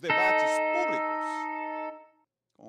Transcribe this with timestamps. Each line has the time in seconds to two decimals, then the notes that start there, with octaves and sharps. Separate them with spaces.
0.10 D#4 A4